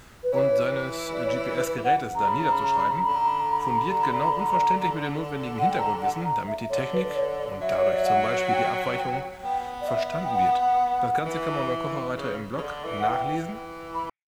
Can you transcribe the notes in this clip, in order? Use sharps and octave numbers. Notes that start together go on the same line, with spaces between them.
B4
E3 C#5
D5
C#5
B4
F#5
C#3 A#5
B5
A#5
B5
A#5
B5
A#5
D3 B5
A#5
B5
A#5
B5
A#5
B5
A#5
B5
A#5
B5
A#5
F#5
G5
A#5
F#5
A#5
E5
D3 C#5
B4
D5
C#5
D5
F#3 E5
C#5
D5
E5
F#5
F#5
G5
G5
B3 G5
D5
E5
G5
F#5
E3
C#3
C#3
D3
E3
F#5
E3 G5
B5